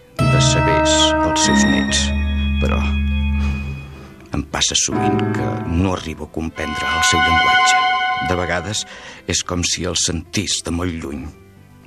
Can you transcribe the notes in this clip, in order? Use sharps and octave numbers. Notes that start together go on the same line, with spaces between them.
D2 C3 A3 D#4 E5
C#2 A#6
D2 C#3 G#3
A2 C3 G#3 D#4 F#4
F#5 C6